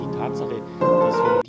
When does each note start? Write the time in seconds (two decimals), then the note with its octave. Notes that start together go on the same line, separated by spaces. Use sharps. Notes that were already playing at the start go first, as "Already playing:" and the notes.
Already playing: C#3 F3 G#3
0.80 D3 F3 A#3 C5
1.01 A4
1.14 A#4
1.25 B4